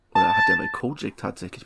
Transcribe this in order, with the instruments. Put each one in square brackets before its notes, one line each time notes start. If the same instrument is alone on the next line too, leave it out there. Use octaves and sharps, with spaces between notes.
[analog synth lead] A5